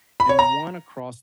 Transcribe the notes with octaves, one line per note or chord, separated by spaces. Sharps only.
B5
C#5
A#5